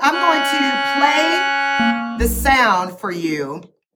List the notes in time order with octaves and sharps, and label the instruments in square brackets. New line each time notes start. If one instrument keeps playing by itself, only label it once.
[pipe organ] C#4 F#6
[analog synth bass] A#3
B1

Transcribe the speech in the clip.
I'm going to play the sound for you.